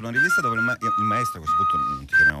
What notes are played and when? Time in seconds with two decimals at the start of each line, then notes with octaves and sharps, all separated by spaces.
0.16 G6
0.29 F6
0.43 D#6
0.56 F6
0.82 D#6
1.47 D#6
2.13 G6